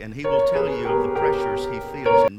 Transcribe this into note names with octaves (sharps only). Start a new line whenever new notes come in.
A#4 C#5
G#4 B4
G4 A#4
G4 A#4
A#4 C#5